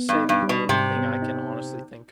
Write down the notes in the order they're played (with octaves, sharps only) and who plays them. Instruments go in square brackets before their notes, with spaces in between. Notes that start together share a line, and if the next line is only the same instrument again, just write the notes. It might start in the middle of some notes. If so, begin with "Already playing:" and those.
Already playing: [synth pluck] B3
[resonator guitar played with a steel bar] G2
[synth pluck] D#4
[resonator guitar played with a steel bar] G2
[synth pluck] G3
[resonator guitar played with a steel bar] B2
[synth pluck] G#2 [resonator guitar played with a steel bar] C3
[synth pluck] B3
D#4